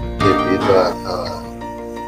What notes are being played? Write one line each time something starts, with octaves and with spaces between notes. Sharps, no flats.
D3 A#3 D#4 G4 F5 A#5
G5
G#3 C4 C#4 D#4 E4 A4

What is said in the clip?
devido ao